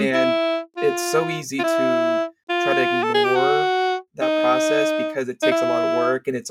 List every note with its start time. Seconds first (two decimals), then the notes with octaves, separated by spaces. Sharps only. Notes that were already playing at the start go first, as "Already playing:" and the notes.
0.13 E4
0.77 F4
1.59 F4
1.63 E4
2.49 F4
3.03 A4
3.14 G#4
3.24 G4
3.35 F#4
4.22 D#4
5.43 D#4
5.51 E4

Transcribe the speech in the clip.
And it's so easy to try to ignore that process because it takes a lot of work and it's